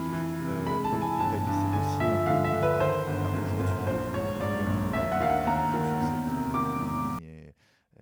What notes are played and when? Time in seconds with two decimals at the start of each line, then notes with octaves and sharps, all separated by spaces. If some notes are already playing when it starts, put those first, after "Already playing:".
Already playing: F2 E3 B5
0.12 E3
0.39 C3
0.67 G#3 B5
0.84 A5
0.93 E3
1.02 G#5
1.19 G1 A5
1.47 G2
1.73 D3 G#5
2.00 F3 E5
2.26 D3 F5
2.44 E5
2.53 D3
2.63 B4
2.80 D#3 C5
3.07 G1
3.33 F#2
3.60 F#2
3.87 A#1 C5
4.14 G#2 C#5
4.40 G#2 D5
4.67 A#1
4.93 D#2 E5
5.12 F#5
5.20 D#3 F5
5.29 F#5
5.47 D#2 A#5
5.74 D#3
6.00 E2
6.27 C3
6.54 D#3 D6
6.81 E2